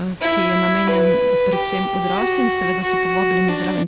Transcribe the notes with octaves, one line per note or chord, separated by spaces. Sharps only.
E4
B4
G4
F#4
F#4
D4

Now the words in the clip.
ki je namenjen predvsem odraslim, seveda so povabljeni zraven